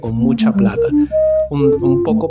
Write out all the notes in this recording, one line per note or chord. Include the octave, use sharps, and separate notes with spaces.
A#3
A3
G3
A#4
D4
D#5
A4
F4
A3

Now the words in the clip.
con mucha plata, un, poco